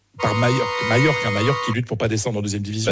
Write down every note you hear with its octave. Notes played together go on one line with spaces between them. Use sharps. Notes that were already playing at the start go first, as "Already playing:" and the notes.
B4 A#5 C6 C#6 D#6 F6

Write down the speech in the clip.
par Mallorca, Mallorca, un Mallorca qui lutte pour pas descendre en deuxième division.